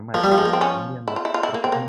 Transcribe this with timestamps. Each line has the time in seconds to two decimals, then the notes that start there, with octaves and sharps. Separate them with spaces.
0.14 F3 A#3
0.24 G3
0.32 F3
0.38 G#3
0.45 A#3
0.53 C4
0.61 C#4
1.08 E4
1.16 F4
1.25 E4
1.34 F4
1.43 E4
1.54 A#3
1.64 C4
1.72 A#3